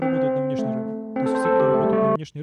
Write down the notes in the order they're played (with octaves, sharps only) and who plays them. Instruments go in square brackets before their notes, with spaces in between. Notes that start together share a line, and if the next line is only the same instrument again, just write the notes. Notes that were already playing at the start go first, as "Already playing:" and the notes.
[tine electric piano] C4
A3
C4
A4
C5
A4
G4
A3
G3
A3